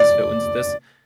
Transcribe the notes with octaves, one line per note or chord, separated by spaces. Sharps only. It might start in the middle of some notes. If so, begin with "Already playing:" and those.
Already playing: D5